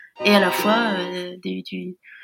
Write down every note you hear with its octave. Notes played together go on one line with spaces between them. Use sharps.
B2 G4 C5 D#5 A#5 B5
F3 D4 A#4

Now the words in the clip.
et à la fois des, du,